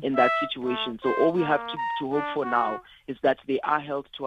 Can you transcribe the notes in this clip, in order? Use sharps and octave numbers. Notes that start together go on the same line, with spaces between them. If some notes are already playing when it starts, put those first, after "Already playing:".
E5
A3
C5
A#3
A#5
D4
F#4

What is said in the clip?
in that situation. So all we have to, to hope for now is that they are held to